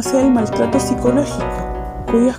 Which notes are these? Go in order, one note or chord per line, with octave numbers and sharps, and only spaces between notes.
F#3 C#4
D4
A#3 C#4
B2
G3
A#3
B2 G3 B3
B2 A#3 C#4
C#4
F#3 B3 D4
F#3
F#3 G3 B3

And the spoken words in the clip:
es el maltrato psicológico, cuyas